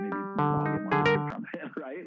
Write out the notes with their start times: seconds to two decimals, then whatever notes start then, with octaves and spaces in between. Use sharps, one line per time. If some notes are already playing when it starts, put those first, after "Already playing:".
Already playing: G4
0.12 G3
0.39 D3
0.66 D#4
0.92 D3 G#4
1.06 A#4